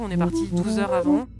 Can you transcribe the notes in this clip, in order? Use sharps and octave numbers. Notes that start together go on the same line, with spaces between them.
F3
E4
F3
A3
C5
D4